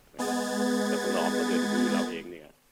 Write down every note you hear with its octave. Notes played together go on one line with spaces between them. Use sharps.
G#3 B3 G#6 A6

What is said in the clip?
นะครับจะถนอมก็โดยมือเราเองเนี่ย